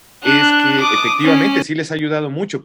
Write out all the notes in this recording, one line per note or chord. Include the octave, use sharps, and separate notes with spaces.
D4 F#6
D6 D#6
C#4